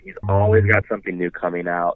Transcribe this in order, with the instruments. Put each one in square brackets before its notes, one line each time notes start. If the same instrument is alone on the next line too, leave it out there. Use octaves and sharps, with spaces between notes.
[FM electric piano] G2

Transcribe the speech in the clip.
He's always got something new coming out.